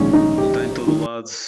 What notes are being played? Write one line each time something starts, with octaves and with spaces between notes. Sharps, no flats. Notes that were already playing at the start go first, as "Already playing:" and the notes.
Already playing: A#1 G#2 D#3 C#4
D#4
G4
D#3